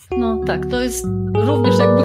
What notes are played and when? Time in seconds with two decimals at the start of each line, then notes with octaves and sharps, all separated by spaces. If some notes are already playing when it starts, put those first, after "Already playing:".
0.11 D2 F#4
0.42 D3 F#3 B3
0.73 A#1
1.04 G#2 F#3
1.34 G#2 G#4
1.49 A#4
1.65 F#3 A#3 B4
1.80 D5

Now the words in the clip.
No tak, to jest również jakby